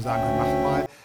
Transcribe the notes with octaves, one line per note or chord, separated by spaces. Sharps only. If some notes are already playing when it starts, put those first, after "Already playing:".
D2 C#4 E5 G5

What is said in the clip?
sagen kann, macht mal,